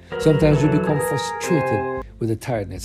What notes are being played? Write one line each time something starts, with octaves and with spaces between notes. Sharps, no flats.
F#3 A#4 B4
E3 F#3 A4
G#4 A#4
C3 C5 G#5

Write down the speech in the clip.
Sometimes we become frustrated with the tiredness.